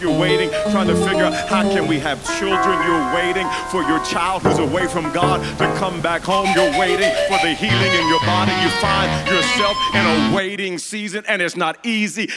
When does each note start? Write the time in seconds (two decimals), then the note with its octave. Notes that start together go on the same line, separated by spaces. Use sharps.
0.07 D#3
0.29 A4
0.53 D#5
0.66 G#3
0.86 F2
1.01 G4
1.14 D#4
1.32 F5
1.50 G#3
1.64 G3
1.82 C#3
2.25 E4 A#4
2.51 F#4 C5 E5
2.79 C5 G#5 C6
3.44 A#5
3.84 F#4
4.45 G2 D3 D#3 A#3 A4
4.80 C4
5.05 E4
5.22 D2 D3 E4 C5
5.60 D#3 A#3 C4 F#4 G#4 C5
6.31 C6
6.44 G5
6.57 D5
6.72 F#5
6.87 G#4
7.01 E5
7.16 D5
7.31 G5
7.70 A#2
7.82 C#5
8.02 B5
8.22 G#2
8.47 F#3
8.67 A#4
8.84 D#2
9.27 C#5
9.42 B3
9.60 C6
9.94 A2